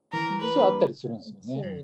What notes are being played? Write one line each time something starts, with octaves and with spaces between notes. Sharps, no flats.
E3 A#4
B4
G3 A#3 D4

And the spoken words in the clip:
実はあったりするんですよね。